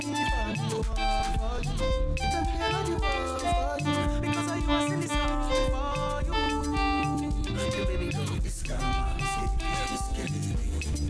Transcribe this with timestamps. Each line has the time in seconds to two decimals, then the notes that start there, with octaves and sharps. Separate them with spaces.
0.14 A5
0.97 G5
1.79 C5
2.20 G5
2.61 A4
3.03 G4
3.44 F4
3.85 D4
4.26 D4
4.68 D4
5.09 D4
5.50 C5
5.91 C5
6.32 A4
6.74 G4
7.56 C5
8.80 G4
9.21 G4
9.62 G4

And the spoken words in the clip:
if I'm the for you. Tell me I'm the one for you. Because of you, I sing this song for you. You made me go. It's killing me.